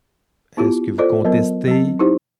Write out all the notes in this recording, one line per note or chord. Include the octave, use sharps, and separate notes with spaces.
B3 E4 F4 G4
F4 A4 C5 D5 D#5
F#3 B3 A#4
F#3 C4
D#4 E4 G4 C5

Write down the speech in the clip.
Est-ce que vous contestez?